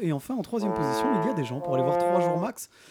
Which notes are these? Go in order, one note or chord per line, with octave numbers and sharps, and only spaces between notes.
A2
F3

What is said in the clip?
Et enfin, en troisième position, il y a des gens pour aller voir 3 jours max,